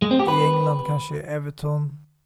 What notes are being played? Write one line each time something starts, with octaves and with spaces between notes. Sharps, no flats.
G#3
C4
G4
B4